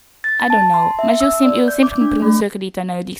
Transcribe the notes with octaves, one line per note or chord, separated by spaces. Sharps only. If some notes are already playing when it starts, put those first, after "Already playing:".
A6
A5
C6
E5
E6
D5
G6
D6
D4
A3